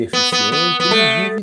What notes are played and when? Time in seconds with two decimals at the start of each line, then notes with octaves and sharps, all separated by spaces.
0.13 B3
0.32 B3
0.52 B3
0.80 B3
0.91 A3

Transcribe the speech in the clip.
eficiente, ele vive